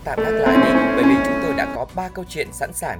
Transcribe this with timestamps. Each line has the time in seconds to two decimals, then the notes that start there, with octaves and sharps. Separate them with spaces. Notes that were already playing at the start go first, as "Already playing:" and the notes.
0.18 A3
0.46 C4
0.55 C#4
0.63 C4
0.75 C#4
1.03 C#4